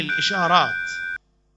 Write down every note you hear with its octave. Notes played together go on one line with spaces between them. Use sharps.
F#6 G6 D7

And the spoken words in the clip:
الإشارات